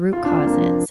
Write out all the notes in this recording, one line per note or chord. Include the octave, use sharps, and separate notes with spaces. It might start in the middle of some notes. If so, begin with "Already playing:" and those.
F4
D4
C4
A#3
F3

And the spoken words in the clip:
root cause is